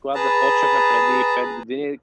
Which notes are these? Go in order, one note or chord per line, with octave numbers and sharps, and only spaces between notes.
G#4 B4 A5 A#5